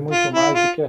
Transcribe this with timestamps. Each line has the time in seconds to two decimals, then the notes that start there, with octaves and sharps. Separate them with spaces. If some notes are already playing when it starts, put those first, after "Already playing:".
0.11 F4
0.33 E4
0.55 F4